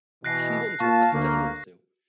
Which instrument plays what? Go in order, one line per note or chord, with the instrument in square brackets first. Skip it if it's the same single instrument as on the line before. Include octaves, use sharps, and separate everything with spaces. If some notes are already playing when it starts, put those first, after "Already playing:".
[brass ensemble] B2 E3 [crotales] F#6 A#6 C7
[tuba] A#2 [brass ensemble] F5 A5 [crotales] C#6
[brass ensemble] D2 A#3 [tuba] D3